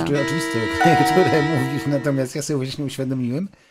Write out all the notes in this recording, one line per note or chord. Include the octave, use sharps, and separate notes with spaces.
E4 A#4
F#5 A#5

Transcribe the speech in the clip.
rzeczy oczywiste, które mówisz, natomiast ja sobie właśnie uświadomiłem,